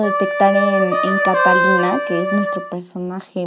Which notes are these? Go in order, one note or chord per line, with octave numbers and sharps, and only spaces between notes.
D5
D5
D#5
D5
D5
C5
D5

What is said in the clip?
detectar en, en Catalina, que es nuestro personaje